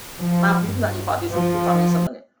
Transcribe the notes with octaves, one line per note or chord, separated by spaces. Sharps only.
F3
G2
F3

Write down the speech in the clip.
Nabi itu nak nyifati sujud saking senengnya.